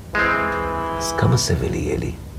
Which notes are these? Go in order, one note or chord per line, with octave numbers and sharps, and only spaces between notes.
E3 G#3 C4